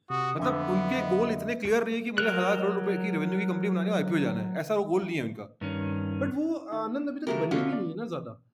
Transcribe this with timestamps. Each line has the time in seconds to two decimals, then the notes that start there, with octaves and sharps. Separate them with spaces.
0.10 C3 F#4 D#6
0.39 F2 D3 B3 D4 E5
0.99 D#5
2.18 F#3 A#4 F#6
5.61 G2 D#3 C#4
6.72 D#3
7.27 C#3 F#3 G#3 A3 G4 A#4
7.51 B2 D3 C#4 F4 F#4
7.72 D5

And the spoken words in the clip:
मतलब उनके गोल इतने क्लियर नहीं है कि मुझे हज़ार करोड़ रुपए की रेवेन्यू की कंपनी बनानी है आईपीओ जाना है। ऐसा वो गोल नहीं है उनका। बट वो आनंद अभी तक बनी भी नहीं है ना ज़्यादा।